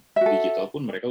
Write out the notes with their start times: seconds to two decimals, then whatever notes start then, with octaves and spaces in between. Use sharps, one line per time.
0.16 E5
0.21 F#4
0.26 A4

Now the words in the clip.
digital pun mereka